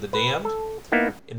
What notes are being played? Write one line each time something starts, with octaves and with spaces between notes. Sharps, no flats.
B4
A4
A#3 B3 D#4 E4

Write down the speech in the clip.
the Damned. In